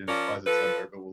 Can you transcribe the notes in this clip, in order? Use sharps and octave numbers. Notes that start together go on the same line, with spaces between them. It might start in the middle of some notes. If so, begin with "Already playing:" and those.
F3 C#4 A#4 D5
F3 A4 B4